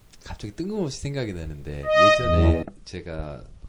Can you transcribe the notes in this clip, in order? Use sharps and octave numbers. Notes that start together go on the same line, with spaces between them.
D#5
E2